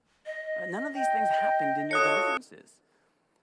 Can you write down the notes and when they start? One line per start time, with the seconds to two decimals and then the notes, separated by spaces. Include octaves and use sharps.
0.26 D#5
0.95 G5
1.91 F4 F#4 A4 C#5 D#6 F#6 C#7